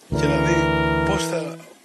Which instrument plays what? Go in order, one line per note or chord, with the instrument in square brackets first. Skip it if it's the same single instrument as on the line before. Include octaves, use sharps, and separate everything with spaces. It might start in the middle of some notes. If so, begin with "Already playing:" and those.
[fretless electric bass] D2 D3 [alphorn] E3 [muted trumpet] A#4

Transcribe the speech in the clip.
και να δει πώς θα